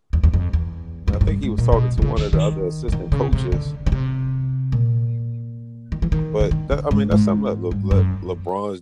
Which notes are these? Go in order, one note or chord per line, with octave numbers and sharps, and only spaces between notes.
E2
E2
F2
E2
F#2
F2
G#2
G2
G#2
A#2
B2
D3
C#3
D3
D#3
D3
D#3
C#3
C3
D3
C#3
C3
A#2
D#3
E3
D#3
D3
D#3
D3
G#2
G#2
G2
F#2